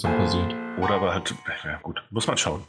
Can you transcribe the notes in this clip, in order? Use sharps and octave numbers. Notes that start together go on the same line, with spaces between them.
A#1 F4 A4 C5 G#5
F#5 G#5 A#5 C6 D6